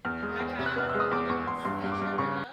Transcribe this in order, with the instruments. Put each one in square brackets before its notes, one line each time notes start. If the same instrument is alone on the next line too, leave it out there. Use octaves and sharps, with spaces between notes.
[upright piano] E2 F6
G#3
E2
C3
F#6
B3 F6
G#3 E6
D#6
E2 D6
E2 C#6
E2 C6
G2 C6
G2
D6
G2
C#3 C#6